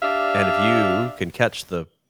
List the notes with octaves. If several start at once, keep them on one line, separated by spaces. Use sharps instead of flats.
D4 G4 D5 E5 F5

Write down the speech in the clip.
and if you can catch the